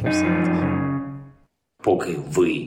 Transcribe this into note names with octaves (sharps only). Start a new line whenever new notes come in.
F#2 D#4
F3
F#2
C#3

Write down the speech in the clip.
Russes. Écoutez.